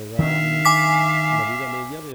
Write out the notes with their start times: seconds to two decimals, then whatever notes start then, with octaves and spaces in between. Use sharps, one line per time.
0.19 D#3 D4 E5 F5
0.65 G#5 D6 B6